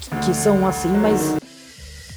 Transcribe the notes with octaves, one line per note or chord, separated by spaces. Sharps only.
D2 D3
F#3
D#3
D3
D#3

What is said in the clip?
que são assim, mas